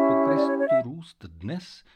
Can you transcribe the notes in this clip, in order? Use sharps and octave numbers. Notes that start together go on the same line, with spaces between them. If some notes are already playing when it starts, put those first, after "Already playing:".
Already playing: C#4 E4 G4 E5
C#5
D5
C#5
C#5
E5